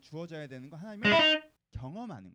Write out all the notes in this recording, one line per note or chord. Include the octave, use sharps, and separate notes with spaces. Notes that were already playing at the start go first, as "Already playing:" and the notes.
G#3
E4
D#4